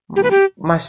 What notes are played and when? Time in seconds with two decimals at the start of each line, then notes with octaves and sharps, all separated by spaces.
0.16 G4
0.23 B4
0.31 G4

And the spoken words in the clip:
Mas